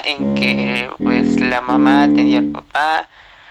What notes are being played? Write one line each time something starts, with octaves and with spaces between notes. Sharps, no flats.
C#2
E1
D2